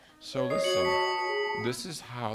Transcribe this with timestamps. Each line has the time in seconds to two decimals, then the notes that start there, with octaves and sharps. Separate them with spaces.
0.34 C#5
0.50 D#5 D#6 C7
0.64 F#4 C#5 C#7 F#7
0.85 A5 B6
1.27 G#4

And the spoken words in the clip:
So listen, this is how.